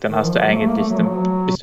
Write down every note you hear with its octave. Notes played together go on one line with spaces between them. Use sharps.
D#3
F3
F#3
A#3
A3
A#3
A3
F#3
F3
F#3